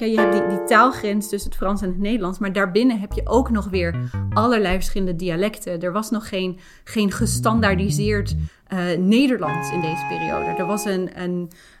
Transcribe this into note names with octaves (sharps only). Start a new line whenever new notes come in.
F4 G#4 A4 D5
G#1
C2
E2
B2
G2
G#2
B1
B2
F#2
E2
D3
G#1
D#2
C#3 G#5 C6 G#6
F4 G#4